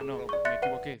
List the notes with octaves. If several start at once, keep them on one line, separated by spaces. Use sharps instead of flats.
G#4
D5 C#6
E5 C6 F#6 A6 C#7
B4 F#5 F#6 C7 D#7